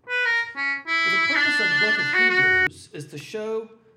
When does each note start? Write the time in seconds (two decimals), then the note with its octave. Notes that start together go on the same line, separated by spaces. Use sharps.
0.09 B4
0.25 A#4
0.56 C#4
0.87 E4
1.35 D4
1.97 D4
2.13 F#4
2.29 F#4